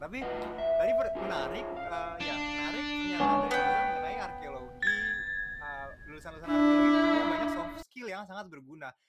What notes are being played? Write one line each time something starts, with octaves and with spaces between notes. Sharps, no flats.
E2 A2 F4 B4 D#5 F#5
E5
C#4 F4 G#4 A4 C5 C#5
F5
D4
G#2 D3 B3 C#4
B3 G5
G#6 A6
D4 E4